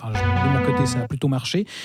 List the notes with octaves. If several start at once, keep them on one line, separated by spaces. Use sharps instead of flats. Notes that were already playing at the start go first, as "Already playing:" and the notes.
F#2 B3
F#3 B3
A3
B2